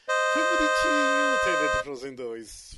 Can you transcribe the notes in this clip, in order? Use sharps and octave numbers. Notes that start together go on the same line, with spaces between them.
C5 D#5